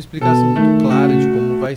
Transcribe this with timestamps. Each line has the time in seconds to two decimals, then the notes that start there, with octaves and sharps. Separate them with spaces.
0.21 B2 A4
0.56 D#3 A3
0.90 C#3 F#4